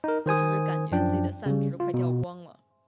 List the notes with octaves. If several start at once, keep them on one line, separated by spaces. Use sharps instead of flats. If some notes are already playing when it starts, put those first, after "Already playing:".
D#4 A#4
D#3 C5 G#5 D#6
F#2 F3 D4 G5
C#3 G3
F4
B2